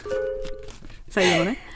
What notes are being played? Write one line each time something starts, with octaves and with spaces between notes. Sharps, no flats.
G#4
C5
A4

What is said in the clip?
最後のね、